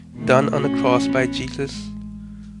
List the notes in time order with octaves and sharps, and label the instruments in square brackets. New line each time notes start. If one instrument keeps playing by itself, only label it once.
[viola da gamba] B2 D#3 A3
C#4 F#4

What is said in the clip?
done on the cross by Jesus?